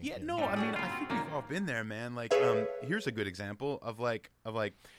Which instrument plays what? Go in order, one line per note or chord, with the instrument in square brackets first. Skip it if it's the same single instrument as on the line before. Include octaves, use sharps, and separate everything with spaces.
[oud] F#2 [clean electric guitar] A2 G3
[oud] D4 F#4 G#4
[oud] C#3 A#3 [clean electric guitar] F4
[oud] C4 F#4
[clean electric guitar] F#2 A#2 A#3 [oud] D#3 A#4
[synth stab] G#4 A4 B4 C#5 E5 F5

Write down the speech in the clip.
Yeah, you know? no, I mean, I think we've all been there, man. Like, um, here's a good example of like of like,